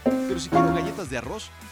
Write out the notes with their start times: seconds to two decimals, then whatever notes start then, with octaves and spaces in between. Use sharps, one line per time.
0.06 C4
0.52 E2 C#4 F4 F5 C#6